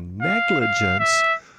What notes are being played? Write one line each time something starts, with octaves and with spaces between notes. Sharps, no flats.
F5
F5
E5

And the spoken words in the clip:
negligence